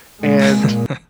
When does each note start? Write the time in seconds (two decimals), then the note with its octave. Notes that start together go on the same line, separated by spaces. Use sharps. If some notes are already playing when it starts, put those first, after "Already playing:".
0.22 A#2 G#3